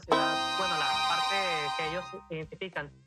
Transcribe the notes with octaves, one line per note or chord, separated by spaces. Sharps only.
C4 E4 G5 A#5 C6 D#6